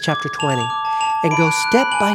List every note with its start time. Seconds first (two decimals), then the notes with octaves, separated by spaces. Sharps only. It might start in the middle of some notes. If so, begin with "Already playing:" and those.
Already playing: G#6
0.09 D6
0.24 D6
0.39 A5 F7
0.50 F7
0.55 D6
0.61 F7
0.70 D6
0.85 A5
1.00 A5 F7
1.16 A5
1.31 B5 D7
1.47 F#6
1.62 F#6
1.77 B5
1.92 G#5 F#7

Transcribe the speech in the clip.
chapter 20 and go step by